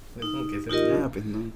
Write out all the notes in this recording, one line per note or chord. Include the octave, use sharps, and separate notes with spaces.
D#4
D#4 F4 G4 A#4 D#5